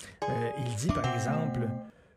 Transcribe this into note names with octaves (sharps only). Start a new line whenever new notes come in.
G#4 D5
F2 D4 E5 D6
B2 C4 F#5
A3